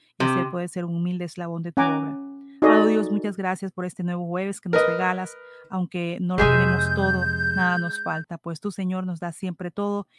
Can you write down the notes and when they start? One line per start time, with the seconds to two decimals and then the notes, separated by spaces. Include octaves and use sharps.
0.20 C3
1.77 C#4 F#5 G#5 A#5 D6
2.62 D#4 F#4 G#4 A4 D5 D#5
4.73 A#4 B4 D#5
6.38 F2 C3 G#3 G#4 E5 G6